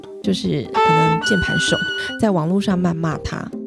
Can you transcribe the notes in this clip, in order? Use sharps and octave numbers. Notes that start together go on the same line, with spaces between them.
A4
F#6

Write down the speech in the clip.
就是可能键盘手，在网络上谩骂他。